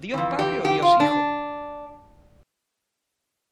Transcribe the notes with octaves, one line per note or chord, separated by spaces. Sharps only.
F2 E3
G4
G4
F4
D4